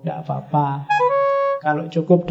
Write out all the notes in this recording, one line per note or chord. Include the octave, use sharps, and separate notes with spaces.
G#5
B4
C#5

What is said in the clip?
tidak apa-apa. Kalau cukup